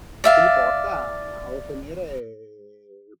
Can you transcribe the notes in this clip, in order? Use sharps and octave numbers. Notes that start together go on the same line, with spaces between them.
D5 E5 F5